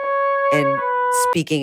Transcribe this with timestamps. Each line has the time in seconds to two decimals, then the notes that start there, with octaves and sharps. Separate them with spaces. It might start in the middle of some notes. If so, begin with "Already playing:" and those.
Already playing: C#5
0.77 B4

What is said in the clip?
and speaking